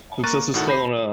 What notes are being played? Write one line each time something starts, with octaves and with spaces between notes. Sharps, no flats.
A#3 A#4 C#6 F#6 A6 D#7
A2 D#3 F#4 A4
B5 G6 A#6 C7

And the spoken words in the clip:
Donc ça, ce sera dans